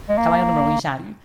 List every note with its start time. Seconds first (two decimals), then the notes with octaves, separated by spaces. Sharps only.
0.09 G#3
0.18 A#3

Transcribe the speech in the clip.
台湾又那么容易下雨。